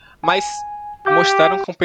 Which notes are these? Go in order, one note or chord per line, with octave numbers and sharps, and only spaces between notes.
G#5
G4 F5 D6 G6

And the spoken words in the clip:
mas mostraram